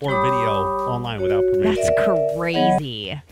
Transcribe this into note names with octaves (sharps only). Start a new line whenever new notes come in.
G3 G4 C#5 B5 D6 D#6
F#4 C#5
A#4 D5 E5
F#3 B3 G#4 C#5 D#5 F#5